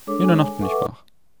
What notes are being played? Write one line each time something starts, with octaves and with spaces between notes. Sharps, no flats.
G#3 D4 G#4 A4 C#5 D6
G#5
A4 B4 E5 F#5 C#6 D6